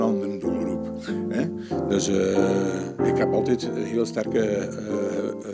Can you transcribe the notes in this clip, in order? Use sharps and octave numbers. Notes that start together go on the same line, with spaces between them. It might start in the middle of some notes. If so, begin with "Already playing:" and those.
Already playing: G3 D4 G4 C5
E2 E3 A3 C4
G2 F3 A3
E2 D3 G3 C4 F4
C3 G3 D4 F4 A#4
F2 C3 G3 D4 G4
E3 A#3 E4 A#4
F2 C3 E3 A3 C4
A2 G3 D4 A4 C5